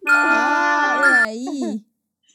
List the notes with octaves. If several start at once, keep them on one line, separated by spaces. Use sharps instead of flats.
D4 F6 D#7
F6 G#6 A6